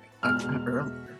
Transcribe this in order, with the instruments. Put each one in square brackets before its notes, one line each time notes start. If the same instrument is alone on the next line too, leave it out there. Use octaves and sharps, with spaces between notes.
[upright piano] E2 B2 G#3 F6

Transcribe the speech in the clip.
me uh, earlier.